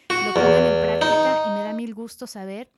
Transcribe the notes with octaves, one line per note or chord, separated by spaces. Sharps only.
F#4
E2
D#4